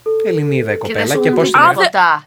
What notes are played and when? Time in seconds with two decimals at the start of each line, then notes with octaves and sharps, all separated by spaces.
0.06 A4
1.15 G#4
1.33 F#4